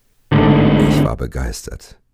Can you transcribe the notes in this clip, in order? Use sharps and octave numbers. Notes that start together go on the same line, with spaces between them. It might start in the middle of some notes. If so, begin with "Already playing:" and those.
A1 G#2 D3